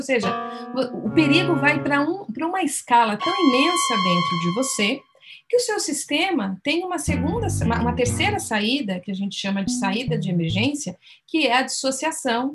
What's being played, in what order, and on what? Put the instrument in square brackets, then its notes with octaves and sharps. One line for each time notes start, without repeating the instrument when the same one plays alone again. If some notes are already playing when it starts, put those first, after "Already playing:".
[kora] A#3 B3
[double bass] C#3
[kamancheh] C6 C#6
[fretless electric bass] F2 F3 F#3 A3
D1 G1
E2 F3
F#2 A#2
[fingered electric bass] B3
D#3
A2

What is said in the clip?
ou seja, o perigo vai para um, uma escala tão imensa dentro de você Que o seu sistema tem uma segunda, uma terceira saída, que a gente chama de saída de emergência, que é a dissociação,